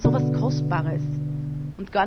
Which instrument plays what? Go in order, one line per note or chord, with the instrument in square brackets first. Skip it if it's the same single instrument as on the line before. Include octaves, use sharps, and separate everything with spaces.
[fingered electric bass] B2 D3 B3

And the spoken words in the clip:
sowas Kostbares und gar